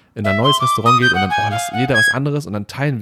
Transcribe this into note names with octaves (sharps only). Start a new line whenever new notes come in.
E5
C6
D6
D#6
G6
F#5
G#5
F5
F#5
G#6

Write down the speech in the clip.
in ein neues Restaurant geht und dann, oh, lass jeder was anderes und dann teilen